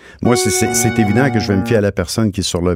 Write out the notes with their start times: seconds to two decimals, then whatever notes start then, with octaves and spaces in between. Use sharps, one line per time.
0.25 F#4 F#5
0.66 A#2
1.07 A#2
1.48 A#2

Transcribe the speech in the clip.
Moi, c'est évident que je vais me fier à la personne qui est sur le